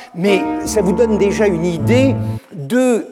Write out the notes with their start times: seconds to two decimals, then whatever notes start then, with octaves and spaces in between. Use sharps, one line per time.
0.24 A#3 D#4
0.64 D2
1.75 G1 A2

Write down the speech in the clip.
mais ça vous donne déjà une idée de